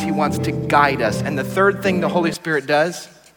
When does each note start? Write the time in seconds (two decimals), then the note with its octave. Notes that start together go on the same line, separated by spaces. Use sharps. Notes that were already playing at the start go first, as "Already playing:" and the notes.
Already playing: G2 D#3 G3 G5
0.27 E2 C3 D#3 A3
1.06 B2 G3 C5
1.84 G2 F#3 A3 B4
2.05 C5